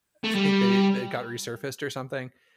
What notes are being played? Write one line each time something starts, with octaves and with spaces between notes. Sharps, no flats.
A3
G3